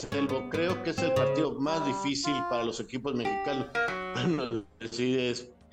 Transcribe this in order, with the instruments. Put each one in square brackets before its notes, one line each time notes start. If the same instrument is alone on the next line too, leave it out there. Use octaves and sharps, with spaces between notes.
[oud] C#4
B3
B3
B3
C4
C#3
[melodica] G3
F4
[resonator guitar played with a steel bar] G4
A#3
F#3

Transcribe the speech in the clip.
Creo que es el partido más difícil para los equipos mexicanos. Bueno, sí, es